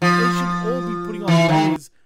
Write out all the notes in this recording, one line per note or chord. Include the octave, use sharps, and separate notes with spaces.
F3
E3
D#3